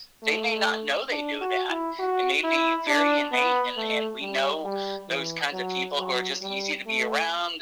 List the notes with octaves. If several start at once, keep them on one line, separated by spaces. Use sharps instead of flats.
A3
D4
F#4
E4
F#4
E4
D4
B3
A3
G3
G3
E3
F#3
F#3
G3
A3